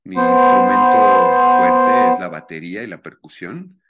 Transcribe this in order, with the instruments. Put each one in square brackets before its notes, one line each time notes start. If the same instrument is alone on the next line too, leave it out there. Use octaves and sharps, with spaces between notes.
[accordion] B3 C5